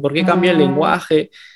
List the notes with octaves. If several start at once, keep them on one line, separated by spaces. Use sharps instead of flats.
F#3